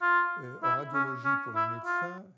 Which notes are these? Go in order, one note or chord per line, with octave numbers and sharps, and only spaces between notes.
F4
E4
C#4
C#4
E4
F4